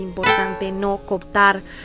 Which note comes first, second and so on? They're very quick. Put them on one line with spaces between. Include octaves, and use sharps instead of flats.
B4 A4 G5